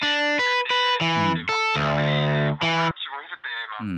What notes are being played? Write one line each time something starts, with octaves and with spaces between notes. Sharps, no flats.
D4
B4
B4
E3
A4
D2
E3